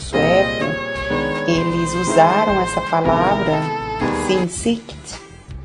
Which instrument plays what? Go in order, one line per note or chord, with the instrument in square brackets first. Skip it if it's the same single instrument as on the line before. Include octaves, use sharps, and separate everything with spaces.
[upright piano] A#2 G3 C4 F4 G#4 [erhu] D#5
[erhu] C#5
[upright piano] D#3 G#3 B3 D4
[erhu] C5
[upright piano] D#3 G#3 B3 E4
[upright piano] C3 D#3 G#3 B3 E4 [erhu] A#4
[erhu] A4
[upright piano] D#2 D#3 G3 B3 [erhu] G#4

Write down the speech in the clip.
sueco, eles usaram essa palavra sinsikt,